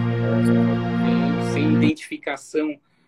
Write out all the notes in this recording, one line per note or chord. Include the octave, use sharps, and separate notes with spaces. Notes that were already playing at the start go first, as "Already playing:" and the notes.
Already playing: A#2 F3 A#3 A#4
A#2 F3 A#3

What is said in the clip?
É, é, vem sem identificação